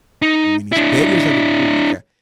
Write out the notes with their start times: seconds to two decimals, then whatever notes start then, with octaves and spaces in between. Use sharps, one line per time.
0.22 D#4
0.72 D4 E4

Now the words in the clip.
El Ministerio de Salud Pública,